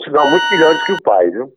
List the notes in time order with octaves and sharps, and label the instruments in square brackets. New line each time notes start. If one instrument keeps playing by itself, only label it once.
[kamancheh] A#5 F#6